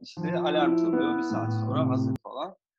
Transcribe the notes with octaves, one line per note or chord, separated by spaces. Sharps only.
F3
E4
B3
A2
C3